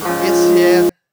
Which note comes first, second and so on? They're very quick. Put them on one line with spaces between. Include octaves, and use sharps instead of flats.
G#2 F3 C#3